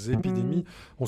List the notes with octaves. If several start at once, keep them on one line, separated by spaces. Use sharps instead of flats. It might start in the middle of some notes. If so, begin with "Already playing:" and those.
A2
F3
F#3